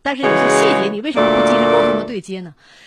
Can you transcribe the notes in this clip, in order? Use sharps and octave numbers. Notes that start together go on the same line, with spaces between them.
C#3 E3 G#3 F#4 C#5
D2 A#2 A3 A#3 D5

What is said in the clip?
但是有些细节你为什么不及时沟通和对接呢？